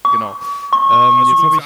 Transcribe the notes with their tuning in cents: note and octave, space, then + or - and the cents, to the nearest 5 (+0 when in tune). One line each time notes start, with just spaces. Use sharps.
C#6 +40
C#6 -30